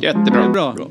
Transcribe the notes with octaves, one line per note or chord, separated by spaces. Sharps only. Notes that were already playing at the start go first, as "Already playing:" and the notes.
F3 G#3
B3 F#4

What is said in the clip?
Jättebra. Det är bra.